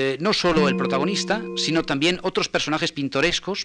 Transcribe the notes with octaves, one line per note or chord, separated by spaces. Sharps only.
F#3 F4 A#4 C6 D#7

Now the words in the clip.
no solo el protagonista, sino también otros personajes pintorescos.